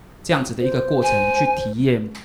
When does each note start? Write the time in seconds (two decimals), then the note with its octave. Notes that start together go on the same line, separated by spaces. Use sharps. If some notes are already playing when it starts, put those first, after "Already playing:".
0.60 C5
1.03 G#5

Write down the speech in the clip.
这样子的一个过程，去体验